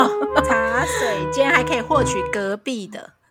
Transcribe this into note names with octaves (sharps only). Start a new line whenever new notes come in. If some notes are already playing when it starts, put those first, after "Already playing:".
Already playing: G#4
D2 D3 C5
D#2 D3 B4
D#2 D#3
D#2 D#3
D2 C3 D#3 B4